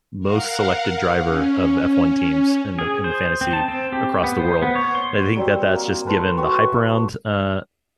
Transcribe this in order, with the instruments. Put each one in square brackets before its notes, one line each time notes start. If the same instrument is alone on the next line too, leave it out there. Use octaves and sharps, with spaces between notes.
[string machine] A#4 F5 F#5
C#4
[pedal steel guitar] G#4
C5
C4
A5
C4
G4
B3
C5
B3
C#5
C6
[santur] F#3 G3 C4
A#3
A4 B4 A#5 C6
F#4 B4 G5 C#6
E5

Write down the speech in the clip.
most selected driver of F1 teams in the in the fantasy across the world. And I think that that's just given the hype around uh,